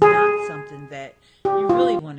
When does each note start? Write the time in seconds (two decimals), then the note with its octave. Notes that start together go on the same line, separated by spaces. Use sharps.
0.02 G#4
1.45 G4
1.69 F4